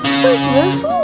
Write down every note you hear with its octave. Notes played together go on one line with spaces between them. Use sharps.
C#3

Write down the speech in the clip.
会结束